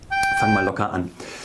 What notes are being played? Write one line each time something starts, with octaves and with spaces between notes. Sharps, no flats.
G5
G5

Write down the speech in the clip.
Fang mal locker an.